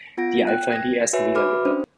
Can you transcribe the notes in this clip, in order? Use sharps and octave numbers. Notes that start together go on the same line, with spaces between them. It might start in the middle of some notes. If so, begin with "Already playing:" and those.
B3 F4 F#5 A#6 D7
G5 F#6
G#6 A#6
F#4 B4 C#5 E5 G#5
F#4 B4 E5 B5 D6 F6
C#4 D4 C5